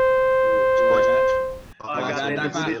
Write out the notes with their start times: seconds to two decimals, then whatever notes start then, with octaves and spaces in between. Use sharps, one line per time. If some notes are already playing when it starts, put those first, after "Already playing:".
Already playing: C5